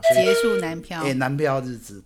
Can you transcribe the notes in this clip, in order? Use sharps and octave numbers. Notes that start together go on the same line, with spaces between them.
E5
E5
A#4